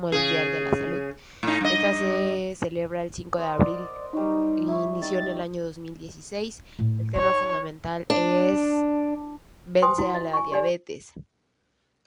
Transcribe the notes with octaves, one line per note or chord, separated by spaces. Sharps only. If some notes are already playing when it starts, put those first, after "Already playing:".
C#3 G#4
A2 D#4
G2 D#5
C5 D#5 F#5
A#4 D5
F#3 G3 D#4
E4 C#6
D#3 A6
A2
D#4 C#5
D4
B4 C5 G5 G#5 C6 D#6
E4 F#4
D#5
G#5 C#6
G4 D5 G#5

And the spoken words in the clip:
Mundial de la Salud. Esta se celebra el 5 de abril inició en el año 2016. El tema fundamental es Vence a la diabetes.